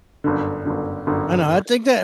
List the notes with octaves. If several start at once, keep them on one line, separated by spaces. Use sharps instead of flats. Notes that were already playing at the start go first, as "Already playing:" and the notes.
G1 F#2 D3
G1 F#2 D3
G1 F#2 D3